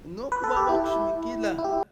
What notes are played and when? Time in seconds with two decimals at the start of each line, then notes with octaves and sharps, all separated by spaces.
0.32 B4
0.44 A4
0.56 G4
0.69 E4
1.58 E4
1.64 G4